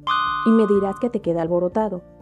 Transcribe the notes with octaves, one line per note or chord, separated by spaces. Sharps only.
C6 D6 D#6 F#6